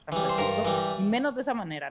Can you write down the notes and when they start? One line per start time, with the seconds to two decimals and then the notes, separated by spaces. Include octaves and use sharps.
0.12 E3 G3
0.29 C5
0.38 G2 A#4
0.65 E3 G3